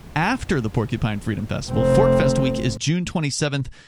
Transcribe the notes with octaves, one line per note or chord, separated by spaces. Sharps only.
F1 C4